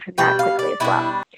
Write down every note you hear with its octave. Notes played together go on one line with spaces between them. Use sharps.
B2 G3 D4 G5
F5
D5
B2 G3 D4 E4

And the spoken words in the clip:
from that quickly as well.